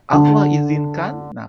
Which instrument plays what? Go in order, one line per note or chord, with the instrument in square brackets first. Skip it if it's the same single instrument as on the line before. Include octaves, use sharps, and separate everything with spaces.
[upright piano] D3